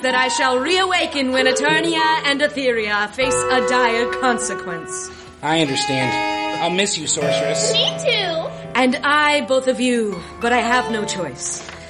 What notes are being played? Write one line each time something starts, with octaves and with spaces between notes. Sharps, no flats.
A#5
G#4 A4 C5
E3 E4
D6
G#1 F#4 B4 A5 E6
G#4
D#4
C#3 E3
C#6
E6
F4
A4
D4